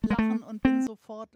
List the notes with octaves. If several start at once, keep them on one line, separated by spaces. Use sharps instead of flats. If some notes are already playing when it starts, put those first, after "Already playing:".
A3
G#3
A3
C4